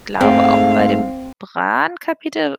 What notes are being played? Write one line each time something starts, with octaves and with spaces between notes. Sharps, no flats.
G#2 A3 C4 F5